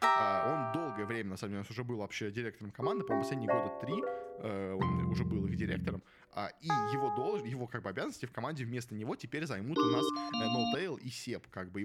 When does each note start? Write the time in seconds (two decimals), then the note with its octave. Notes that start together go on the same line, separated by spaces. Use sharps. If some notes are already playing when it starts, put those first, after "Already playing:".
0.02 G4 E5 A#5
2.82 G4
3.10 C#4 F4 G4 E5 G5
3.48 C5 D5 E5 F#5 A5 C#6
3.90 G4 G#4
4.03 B4 F5
4.79 C2 F2 A#5 C6
6.70 G#4
9.76 D4 D#4 G4 A#4 C6 D6
10.16 F5
10.34 A#3 F5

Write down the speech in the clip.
А, он долгое время, на самом деле, уже был вообще директором команды, по-моему, последние года три э, он уже был их директором, а, и его должность, его как бы обязанности в команде вместо него теперь займут у нас э, NoTail и Сеп, как бы, и